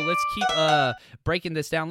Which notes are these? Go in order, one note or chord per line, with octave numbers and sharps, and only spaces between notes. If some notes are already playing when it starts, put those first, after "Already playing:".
Already playing: D5
F#5
E5
F#5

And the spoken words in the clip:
Let's keep uh breaking this down.